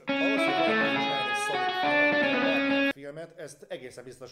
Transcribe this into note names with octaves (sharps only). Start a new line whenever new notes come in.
C#4
E4
F#4
E4
A3
C#4
G#4
F#4
F#4
D4
D4
C#4
B3
C#4
C#4